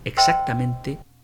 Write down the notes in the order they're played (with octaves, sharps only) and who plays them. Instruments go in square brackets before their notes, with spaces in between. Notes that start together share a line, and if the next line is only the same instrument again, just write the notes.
[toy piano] C5 D#5 G5 C6 E6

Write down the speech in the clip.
exactamente